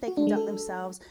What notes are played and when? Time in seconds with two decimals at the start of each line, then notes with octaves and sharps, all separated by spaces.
0.08 F#4
0.17 D4
0.27 G#3
0.36 A4